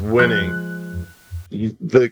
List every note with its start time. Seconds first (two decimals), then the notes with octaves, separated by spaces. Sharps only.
0.19 F3 G#3 F#6